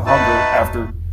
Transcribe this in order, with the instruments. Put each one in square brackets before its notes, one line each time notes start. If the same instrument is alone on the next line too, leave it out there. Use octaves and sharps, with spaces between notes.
[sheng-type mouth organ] D#4 F#4 B4 E5 A5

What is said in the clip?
hunger after